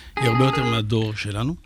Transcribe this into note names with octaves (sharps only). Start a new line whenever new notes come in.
C#4 G#4
C#4 G#4
G#4 A#4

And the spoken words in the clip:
היא הרבה יותר מהדור שלנו.